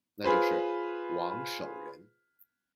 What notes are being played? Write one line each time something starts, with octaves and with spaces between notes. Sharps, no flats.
F4 G#4 B4 C5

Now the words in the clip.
那就是王守仁。